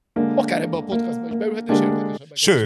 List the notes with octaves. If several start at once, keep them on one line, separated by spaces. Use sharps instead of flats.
D3 G#3 A#3 D4
A#3
A#3
D3 G#3 A#3 D4 G4
A#3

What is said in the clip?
akár ebbe a podcastba is beülhetne, és érdekesebbek Sőt.